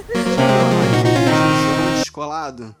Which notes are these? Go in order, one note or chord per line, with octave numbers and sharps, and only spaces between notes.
F#3 A#3
F#3 A#3
C3 A#3 C#4
G#3 C4
F#3 A#3
F3 G#3
A#2 F#3 A#3
D#4 F#4
D#4 F#4
C#4 F4
D#3 C4 D#4